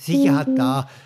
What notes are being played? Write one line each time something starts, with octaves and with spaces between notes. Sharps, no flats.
C#4
C4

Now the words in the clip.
Sicher hat da